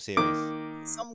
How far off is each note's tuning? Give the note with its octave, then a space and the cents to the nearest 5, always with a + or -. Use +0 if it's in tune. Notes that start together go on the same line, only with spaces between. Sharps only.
D#3 +0 A#3 +0 D6 +0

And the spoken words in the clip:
series? Some